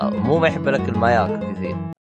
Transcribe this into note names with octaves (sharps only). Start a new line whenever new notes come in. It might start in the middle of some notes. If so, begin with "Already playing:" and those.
G#3 E4
C5
F#2
C#4
F#2 C4
E3 C#4
G#3
F#2 F#4
F#2 G#4
F#4
E3
G#4
G#3 A4
F#2 C5
F#2
C5
E3